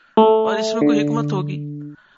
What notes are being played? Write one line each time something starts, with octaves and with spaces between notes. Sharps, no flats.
A3
D3